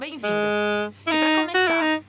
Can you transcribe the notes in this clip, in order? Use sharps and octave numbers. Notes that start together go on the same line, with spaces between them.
G#3
E4
D#4
F#4
E4
D#4